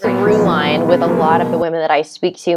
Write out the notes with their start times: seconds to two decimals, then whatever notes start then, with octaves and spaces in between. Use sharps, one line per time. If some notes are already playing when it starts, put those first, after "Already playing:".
0.04 A#2 B3
0.25 F#3 G#3 B3 D#4
0.36 F3
0.46 A#2 F#3
0.67 G#3 B3
0.88 C#3 B3
1.06 F3 F#3 A#3
1.18 G#3
1.30 B2 A#3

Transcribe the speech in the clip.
through line with a lot of the women that I speak to.